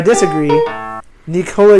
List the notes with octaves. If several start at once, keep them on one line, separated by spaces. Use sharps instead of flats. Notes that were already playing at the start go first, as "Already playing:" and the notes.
G4
A#4
A2